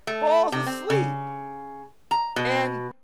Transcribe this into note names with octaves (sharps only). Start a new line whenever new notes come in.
A3
C3
C4
C#3
A#5
B2